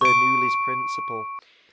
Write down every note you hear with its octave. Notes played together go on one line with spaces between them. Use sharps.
C#6 D7